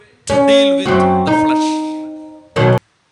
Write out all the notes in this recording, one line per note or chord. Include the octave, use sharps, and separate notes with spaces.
C#4
F#2 C4 F#4
D#4
B2 D#3 F#3